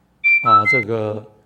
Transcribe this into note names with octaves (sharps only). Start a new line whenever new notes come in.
D7
E6
C7